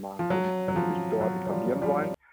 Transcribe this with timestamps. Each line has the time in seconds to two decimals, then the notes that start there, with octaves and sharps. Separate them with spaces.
0.19 F3
0.30 F#3
0.68 F#3
0.76 F3
1.21 F#3
1.47 F#3
1.51 F3 G3
1.81 F3 G3